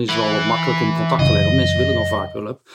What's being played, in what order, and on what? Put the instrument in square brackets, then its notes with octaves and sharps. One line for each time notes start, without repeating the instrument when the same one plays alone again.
[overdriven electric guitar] E3
[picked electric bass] F#2 C#3 E3 [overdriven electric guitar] D#5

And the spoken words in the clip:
is het wel wat makkelijk om contact te leggen. Want mensen willen dan vaak hulp